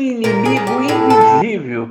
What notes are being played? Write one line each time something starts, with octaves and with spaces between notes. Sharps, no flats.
A#2 A#4
G#4
A#2
G4
A2 G#4
A4
A2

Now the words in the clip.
inimigo invisível